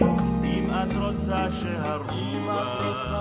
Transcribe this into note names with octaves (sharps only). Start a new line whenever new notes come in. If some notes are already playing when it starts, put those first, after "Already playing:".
F3 G#3 A#3